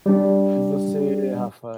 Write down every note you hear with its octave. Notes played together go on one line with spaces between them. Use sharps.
G3 D4